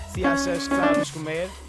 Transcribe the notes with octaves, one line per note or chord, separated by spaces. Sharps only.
C#4
C#4
D4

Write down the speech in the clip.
Se achas que sabes comer,